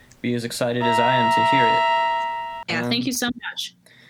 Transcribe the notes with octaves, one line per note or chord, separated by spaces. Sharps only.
E5 A#5